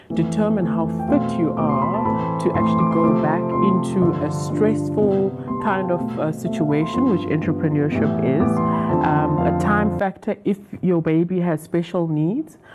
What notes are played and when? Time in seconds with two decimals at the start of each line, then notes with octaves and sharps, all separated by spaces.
0.10 F2 E3 A3
0.59 F2 E3 A3
0.99 G5
1.08 B2 A3 C4 F5
1.57 B2 A3 C4 D6
1.69 C6
1.82 B5
1.94 A5
2.05 A2 E3 A3 C4 B5
2.54 A2 E3 A3 C4 C6
2.66 C6
2.79 D6
2.91 C6
3.03 C3 F3 A3 C4 D6
3.51 C3 F3 A3 C4 C6
4.01 G2 D3 F3
4.49 G2 D3 F3
4.98 C3 G3 B3
5.47 C3 G3 B3 C6
5.60 A5
5.72 G5
5.83 F5
5.95 B2 A3 C4
6.45 B2 A3 C4 E5
6.57 F5
6.69 B5
6.82 C6
6.93 G2 F3 B3 C6
7.43 G2 F3 B3
7.91 A2 E3 G3 B3
8.40 A2 E3 G3 B3 D6
8.57 C6
8.73 B5
8.89 F2 D3 F3 C4 A5
9.38 F2 D3 F3 C4 F5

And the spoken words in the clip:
determine how fit you are to actually go back into a stressful kind of uh, situation, which entrepreneurship is. Um, a time factor, if your baby has special needs,